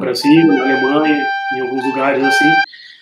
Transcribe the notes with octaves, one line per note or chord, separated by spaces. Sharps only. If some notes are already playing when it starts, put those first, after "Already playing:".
A5
G5
G5
F#5
G5
G5
G5
A5
G5